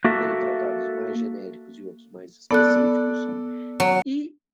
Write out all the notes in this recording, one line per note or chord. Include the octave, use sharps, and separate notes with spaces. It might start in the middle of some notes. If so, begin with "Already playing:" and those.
A#3 F#4 A4 E5
B3 A4 D5 F#6
F#3